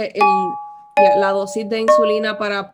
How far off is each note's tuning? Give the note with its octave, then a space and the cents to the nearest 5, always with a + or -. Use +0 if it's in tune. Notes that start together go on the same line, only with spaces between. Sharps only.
G#5 +0 D6 -40
D5 +0 G#5 +0
D#5 -45 C#6 -25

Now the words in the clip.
el, la dosis de insulina para